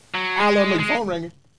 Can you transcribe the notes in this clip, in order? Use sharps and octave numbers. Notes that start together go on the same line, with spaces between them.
F#3
G#3
G#3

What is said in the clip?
I'll let her know your phone ringing.